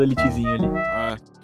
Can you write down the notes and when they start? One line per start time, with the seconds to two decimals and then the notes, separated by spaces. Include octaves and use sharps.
0.17 D#2 E5
0.45 D#5
0.59 D#3 F#3
0.74 E5